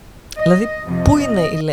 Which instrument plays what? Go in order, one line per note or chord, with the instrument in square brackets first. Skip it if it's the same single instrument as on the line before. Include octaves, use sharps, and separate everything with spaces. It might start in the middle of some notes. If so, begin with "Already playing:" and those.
[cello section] D#5
F2 C3 F3 D#5